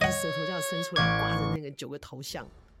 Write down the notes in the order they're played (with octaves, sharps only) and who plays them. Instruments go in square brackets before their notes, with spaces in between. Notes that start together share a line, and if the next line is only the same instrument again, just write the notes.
[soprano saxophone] C#5 [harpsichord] D#5 F#5
[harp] A1 D6 [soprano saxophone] C#6 [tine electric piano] G#6